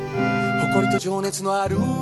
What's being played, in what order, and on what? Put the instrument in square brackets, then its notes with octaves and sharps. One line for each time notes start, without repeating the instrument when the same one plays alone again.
[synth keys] B2 G#3 C4 [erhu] F5
[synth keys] B2 G#3 C4